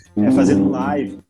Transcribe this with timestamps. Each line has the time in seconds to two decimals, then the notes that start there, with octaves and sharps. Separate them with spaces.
0.17 G#2
0.26 C3
0.36 F#2
0.45 G2